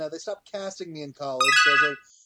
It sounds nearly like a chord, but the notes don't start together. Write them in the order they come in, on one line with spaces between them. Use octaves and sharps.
D#6 E7 B6 G#6 F#6